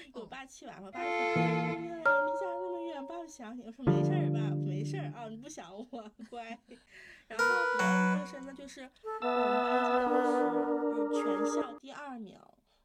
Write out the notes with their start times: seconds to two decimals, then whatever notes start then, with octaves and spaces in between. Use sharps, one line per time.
0.96 F4 A4
1.36 E3 A#3
2.06 C#5 A#5 F6
3.87 D3 F3 G3
7.39 A#4 B4
7.79 F#3
9.04 A4
9.22 B3 E5 A5 E6
10.06 D4 A#4
11.13 G#4